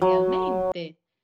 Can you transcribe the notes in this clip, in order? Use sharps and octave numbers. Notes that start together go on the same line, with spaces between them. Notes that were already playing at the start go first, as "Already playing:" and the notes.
F#3